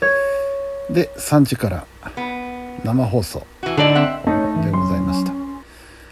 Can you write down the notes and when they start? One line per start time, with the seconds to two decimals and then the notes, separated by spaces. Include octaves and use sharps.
0.02 C#5
2.17 B3
3.63 E3 F#4
3.77 A2 D3 D#4 A4 D5
3.95 C4 E5 F#5
4.27 A3 D#4 C#5
4.56 E3 E5
4.73 F#3 C#4 C6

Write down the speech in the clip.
で3時から 生放送でございました。